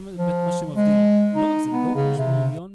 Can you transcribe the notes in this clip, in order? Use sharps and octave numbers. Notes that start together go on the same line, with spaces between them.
F3
G#3
D#4
B3
C#3
C3